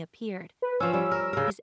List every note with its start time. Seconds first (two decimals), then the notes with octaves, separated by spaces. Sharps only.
0.62 B4
0.80 F3 C#4 E6
0.93 G3 C#4
1.11 A#4
1.33 C#3 A#4